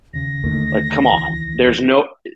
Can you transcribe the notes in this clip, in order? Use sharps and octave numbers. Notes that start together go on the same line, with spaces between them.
D#2 C#3 A#6
D#2 D3 D#3 A3 A#3 D#4
C#2 E3